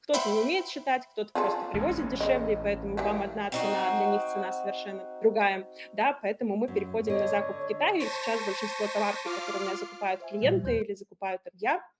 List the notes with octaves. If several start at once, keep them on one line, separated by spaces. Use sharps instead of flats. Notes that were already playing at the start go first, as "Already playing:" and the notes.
B4 C5 E5 F#5 G5 B5
F4 G#4 A4
A1 G#3 C#4
C#3 D#5
E3 G3 A#3
C4 D#4 F#4
F#2
D3 C#5 D#5
C5 A5 C#6 A#6 B6 D#7
F4 D6 F6 C7
C5 E5 G#5
A#2 F3 G3
D#2 C5 G6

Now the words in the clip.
Кто-то не умеет считать, кто-то просто привозит дешевле, поэтому вам одна цена, а для них цена совершенно другая, да, поэтому мы переходим на закуп в Китае, и сейчас большинство товарки, которые у меня закупают клиенты или закупают я,